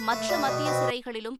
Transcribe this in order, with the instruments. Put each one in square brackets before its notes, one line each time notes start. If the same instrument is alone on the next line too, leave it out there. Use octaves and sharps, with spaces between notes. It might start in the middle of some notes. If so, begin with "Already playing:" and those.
Already playing: [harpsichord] B4
A3
G3 B4
B2
B2 C4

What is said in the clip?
மற்ற மத்திய சிறைகளிலும்